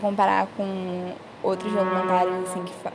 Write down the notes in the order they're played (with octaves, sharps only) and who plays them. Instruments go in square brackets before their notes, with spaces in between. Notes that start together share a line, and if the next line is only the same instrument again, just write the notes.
[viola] F#3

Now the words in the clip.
comparar com outros documentários assim que